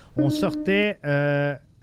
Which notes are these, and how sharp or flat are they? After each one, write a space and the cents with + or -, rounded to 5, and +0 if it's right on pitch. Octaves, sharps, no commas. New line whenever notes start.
D#4 -45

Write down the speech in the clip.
On sortait euh,